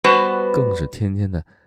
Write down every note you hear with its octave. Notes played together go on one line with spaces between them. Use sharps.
G3 B3 F#4 B4 C5 A5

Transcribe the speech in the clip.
更是天天的